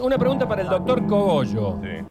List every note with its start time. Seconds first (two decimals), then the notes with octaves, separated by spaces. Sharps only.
0.15 F#1 F#2 D#3
0.85 G1 G2 E3 G#3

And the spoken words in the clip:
Una pregunta para el doctor Cogollo. Sí.